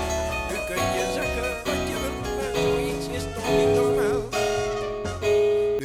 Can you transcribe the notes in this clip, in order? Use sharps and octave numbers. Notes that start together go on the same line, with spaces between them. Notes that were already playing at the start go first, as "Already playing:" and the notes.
Already playing: A2 F#3 C#4
E5
D#5
D#5
B2 F#3 C#4 E4 C#5
B4
D#5
D#5
B2 F#3 C#4 E4
A4
G#4
C#3 E3 B3 D#4
C#3 E3 B3 D#4
A2 G#3 D#4 F#4
A2 G#3 D#4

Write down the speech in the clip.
Nu kun je zeggen wat je wilt, maar zoiets is toch niet normaal. De